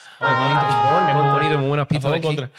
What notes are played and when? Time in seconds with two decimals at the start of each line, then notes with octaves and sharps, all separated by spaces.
0.22 G3 C4 D#4 A#4
0.55 G#4
0.87 G#3 D#4 G4
1.19 G#4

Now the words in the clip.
Andorra, a favor, en Es muy bonito, muy buenas ¿A favor pizzas o de?